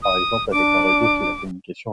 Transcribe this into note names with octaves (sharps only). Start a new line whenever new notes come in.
D#6
D4 D6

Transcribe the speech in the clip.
par exemple avec un réseau qui est la communication